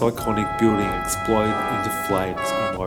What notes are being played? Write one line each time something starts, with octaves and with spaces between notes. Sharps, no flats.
E5 G#5
G3 C#4 E4 G4
G3 B3 D#4 G4
G3 C#4 E4 G4 C#5 E5